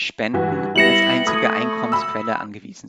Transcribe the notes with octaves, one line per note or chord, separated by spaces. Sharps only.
G2 E3 F#4
G3 B3 E4 A#6 C#7 E7 F#7
A3 B5 D#6 G#6
B5 E6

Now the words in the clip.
Spenden als einzige Einkommensquelle angewiesen